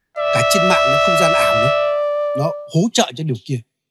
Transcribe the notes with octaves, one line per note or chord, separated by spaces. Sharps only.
D5 E5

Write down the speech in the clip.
cả trên mạng nữa, không gian ảo nữa. Nó hỗ trợ cho điều kia.